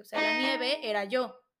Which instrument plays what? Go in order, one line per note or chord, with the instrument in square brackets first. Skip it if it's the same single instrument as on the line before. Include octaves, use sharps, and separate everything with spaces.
[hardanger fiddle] D#4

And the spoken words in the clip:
O sea, la nieve era yo.